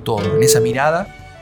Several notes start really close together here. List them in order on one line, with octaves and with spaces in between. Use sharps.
F3 A2 A3